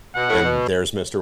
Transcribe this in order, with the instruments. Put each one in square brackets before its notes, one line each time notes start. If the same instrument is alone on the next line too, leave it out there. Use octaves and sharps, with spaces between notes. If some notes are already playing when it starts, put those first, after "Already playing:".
[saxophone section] B2 [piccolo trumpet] F#5
[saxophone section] A2
B2